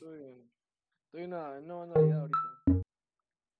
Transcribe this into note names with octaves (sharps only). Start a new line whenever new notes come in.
D#3
E6
F#2